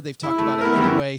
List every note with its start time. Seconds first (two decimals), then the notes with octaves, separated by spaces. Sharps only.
0.23 E4
0.38 A3
0.61 B3 E4 A#4
0.76 F#2 E3 G3